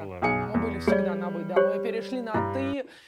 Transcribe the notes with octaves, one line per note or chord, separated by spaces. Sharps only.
B1 G#4 C#7
E2
G3 G#4 C#5 D5
G4 C5 C#5
G2 E4